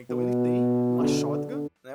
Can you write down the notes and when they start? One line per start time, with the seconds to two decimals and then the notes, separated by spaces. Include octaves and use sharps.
0.10 B2
1.00 D3